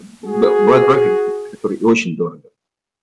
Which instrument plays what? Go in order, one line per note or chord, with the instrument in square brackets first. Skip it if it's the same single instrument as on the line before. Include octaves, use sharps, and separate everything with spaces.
[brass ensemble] F#4 G#4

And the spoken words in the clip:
бывают проекты, которые и очень дорого.